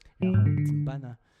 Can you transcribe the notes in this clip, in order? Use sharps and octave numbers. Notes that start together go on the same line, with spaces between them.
F#3
G#2
D3
D3